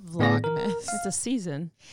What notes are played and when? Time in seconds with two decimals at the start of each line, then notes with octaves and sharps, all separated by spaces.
0.19 A2 B3 G#4 D5 A#6
0.44 A#4
0.88 F5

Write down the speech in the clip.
Vlogmas. It's a season.